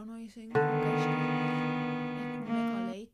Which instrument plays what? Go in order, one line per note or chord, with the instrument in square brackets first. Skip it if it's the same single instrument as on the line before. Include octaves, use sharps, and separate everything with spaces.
[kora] D3 [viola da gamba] D#3 B3
[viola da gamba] A#3